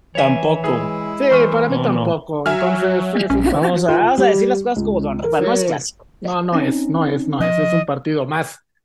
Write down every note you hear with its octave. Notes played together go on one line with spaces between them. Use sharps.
E3 C#5 E5 G#5
G#3 E4 G#4
E3 C5 C#6 F6
F#3 E5 G#5 F6
A#1 C#4
F4
G3
C#2
A#4
C4 C#4 D#4
F3 D#5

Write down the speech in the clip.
Tampoco. Sí, para mí tampoco. Entonces, es un vamos, a, vamos, a, decir las cosas como son, Rafa. No es clásico. No, no es, no es, no es. Es un partido más